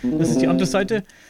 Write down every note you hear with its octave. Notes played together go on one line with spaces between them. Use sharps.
B2
D#3
E3
A#2
C3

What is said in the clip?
Das ist die andere Seite.